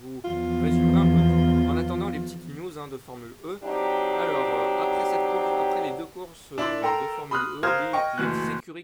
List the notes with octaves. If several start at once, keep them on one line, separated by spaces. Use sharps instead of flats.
E2 F3 F4
F#3 C4 D4 D#4 G4
D4 E4 D5 C6
A4 A#4 G5 A#5 C6
B5 C6 D#6 F6 F#6
A#4 C5 F5 D#6 F6 G#6
D#5 G5 C#6
F#1 D2 E3 F#6